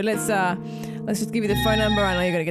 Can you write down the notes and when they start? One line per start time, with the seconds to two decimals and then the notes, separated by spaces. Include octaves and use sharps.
0.13 D#3 A3 A#3 F4
1.48 C2 B2 G#5 A#6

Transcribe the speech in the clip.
let's uh, let's just give you the phone number. I know you're going to